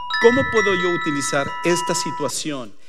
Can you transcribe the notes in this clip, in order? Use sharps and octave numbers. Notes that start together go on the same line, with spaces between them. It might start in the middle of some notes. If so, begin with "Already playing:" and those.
Already playing: B5
E6 A6
B6
E6
E6 B6
E6
E6
E6
B5
B5